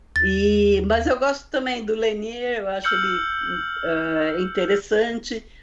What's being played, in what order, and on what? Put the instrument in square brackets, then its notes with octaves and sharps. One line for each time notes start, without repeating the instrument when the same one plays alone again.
[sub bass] D#2 [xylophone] A6
[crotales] E6 F6 G6 C#7 F#7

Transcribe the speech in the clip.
E, mas eu gosto também do Lenier, eu acho ele uh, interessante.